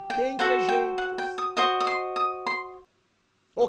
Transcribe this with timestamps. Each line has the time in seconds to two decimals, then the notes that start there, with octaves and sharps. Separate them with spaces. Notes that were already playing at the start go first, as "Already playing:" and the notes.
Already playing: G4
0.10 G5
0.39 F#4 A4 C5 F#5
0.68 G5
0.98 F#5
1.18 G5
1.38 D#6
1.57 F#4 C5 D#5 D#6
1.80 D#6
1.87 C6
2.16 D#6
2.46 C6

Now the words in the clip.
tem trejeitos? Ou